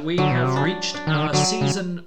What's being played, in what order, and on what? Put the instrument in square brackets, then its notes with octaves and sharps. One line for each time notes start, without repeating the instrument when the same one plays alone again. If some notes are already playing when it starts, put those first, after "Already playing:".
[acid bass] D3 [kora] F#3
[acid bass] B2
C3
[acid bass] C#3 [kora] D4
[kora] D4
[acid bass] D#3
D3
D#3
[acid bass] D3 [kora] F#3
[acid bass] C#3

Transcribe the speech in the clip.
we have reached our season